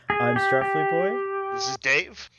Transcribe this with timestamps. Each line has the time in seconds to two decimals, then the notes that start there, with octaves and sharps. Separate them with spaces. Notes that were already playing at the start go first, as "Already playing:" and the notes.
0.10 G#4
0.36 G4
0.61 G4